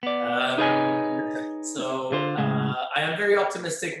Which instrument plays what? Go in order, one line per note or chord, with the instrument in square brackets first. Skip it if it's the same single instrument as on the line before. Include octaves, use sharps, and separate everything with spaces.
[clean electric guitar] B3 D5
D#4 G#4 B4 C#5 D#5 G#5
D3 F4 C5
A2 C#3 G#3